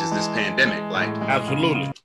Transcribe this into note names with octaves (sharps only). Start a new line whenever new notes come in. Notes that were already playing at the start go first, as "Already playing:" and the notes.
Already playing: E3 A5
G#3
E3
G#3
A2
G#3
C#3
C#3